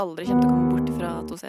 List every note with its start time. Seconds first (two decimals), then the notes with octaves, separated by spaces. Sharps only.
0.24 D#2 B3